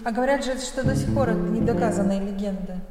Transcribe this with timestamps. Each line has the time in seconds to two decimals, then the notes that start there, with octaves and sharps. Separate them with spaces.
0.84 D2 G#2 C#3
1.04 C2 A2
1.27 F3 G#3
1.59 F1 E3 C4
1.71 G2 F3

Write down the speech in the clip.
А говорят же, что до сих пор это недоказанная легенда.